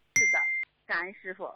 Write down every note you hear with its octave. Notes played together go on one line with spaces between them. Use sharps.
C7